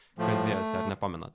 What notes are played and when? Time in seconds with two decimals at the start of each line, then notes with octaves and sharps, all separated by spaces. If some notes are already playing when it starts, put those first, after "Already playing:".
0.18 A2 F3 A3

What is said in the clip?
kas dėjosi, ar nepamenat?